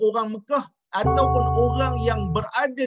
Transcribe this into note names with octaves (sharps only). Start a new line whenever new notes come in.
D#2 C3 A4 F#5 C#6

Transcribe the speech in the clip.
orang Mekah ataupun orang yang berada